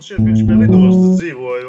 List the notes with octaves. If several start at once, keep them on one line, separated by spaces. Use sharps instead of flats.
A2
A2
F#3